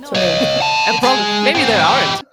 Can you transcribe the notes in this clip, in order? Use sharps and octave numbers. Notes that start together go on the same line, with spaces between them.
C#5 D#5
F#5 A5
G#3 G#4
G#2 C4
E3 G4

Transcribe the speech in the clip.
to me. Yeah. And prob- maybe there aren't.